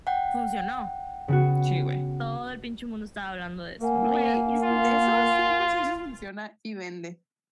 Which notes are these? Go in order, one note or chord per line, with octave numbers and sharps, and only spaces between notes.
F#5 G5
C#3 B3 F#4
A#3 A#4 F#5 G#5
F4